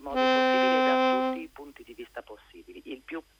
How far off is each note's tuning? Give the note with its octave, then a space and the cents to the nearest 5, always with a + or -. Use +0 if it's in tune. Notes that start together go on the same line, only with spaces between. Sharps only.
C4 -20